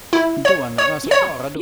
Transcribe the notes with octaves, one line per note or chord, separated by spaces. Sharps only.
E4
C#5
C#5
C#5